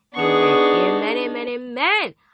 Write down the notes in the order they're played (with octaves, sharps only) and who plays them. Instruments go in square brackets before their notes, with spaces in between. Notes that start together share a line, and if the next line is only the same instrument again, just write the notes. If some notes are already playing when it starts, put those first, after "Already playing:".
[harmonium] B3 [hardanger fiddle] D4 D#4 [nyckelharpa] G#4 C#6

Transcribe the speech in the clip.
Amen. Amen. Amen. Amen.